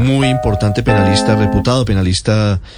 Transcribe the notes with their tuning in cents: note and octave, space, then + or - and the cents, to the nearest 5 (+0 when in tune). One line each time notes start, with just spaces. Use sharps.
D#5 -10 F#5 +0
G#3 +35 C4 +0 A5 +0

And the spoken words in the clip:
Muy importante penalista, reputado penalista